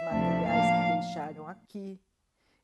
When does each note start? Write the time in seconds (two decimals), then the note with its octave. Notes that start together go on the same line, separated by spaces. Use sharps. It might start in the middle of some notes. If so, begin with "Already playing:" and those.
Already playing: E5
0.11 D2 C3 F3 A3 D4
0.46 A2 F3 A#3 D4 F5